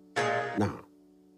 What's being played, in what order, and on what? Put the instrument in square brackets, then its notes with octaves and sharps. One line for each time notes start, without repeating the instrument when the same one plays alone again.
[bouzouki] A#2 F3 G#3 G#4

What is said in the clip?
那